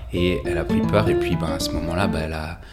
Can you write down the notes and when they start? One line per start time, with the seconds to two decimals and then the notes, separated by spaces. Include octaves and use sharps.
0.17 C5
0.45 F4
0.69 A3
0.83 E3
1.06 F4
1.32 E3
1.48 C#4
1.60 D4
1.88 D#5
2.01 A3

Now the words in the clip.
Et elle a pris peur. Et puis, ben, à ce moment-là, ben,